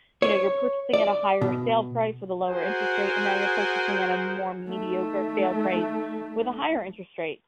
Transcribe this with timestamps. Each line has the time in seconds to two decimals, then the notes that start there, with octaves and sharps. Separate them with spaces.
0.22 C#5
0.93 D5
1.41 B2
2.49 F#4 G#4 A#4 C5 F#5 G#5
4.65 A3 D#4